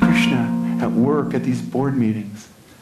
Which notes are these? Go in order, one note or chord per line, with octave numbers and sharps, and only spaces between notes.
F3 A#3